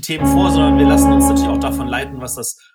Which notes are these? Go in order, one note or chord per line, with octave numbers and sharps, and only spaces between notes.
D2 C#4